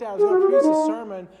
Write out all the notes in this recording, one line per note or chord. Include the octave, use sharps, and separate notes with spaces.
G#4
F#4
G4
C#5
D#4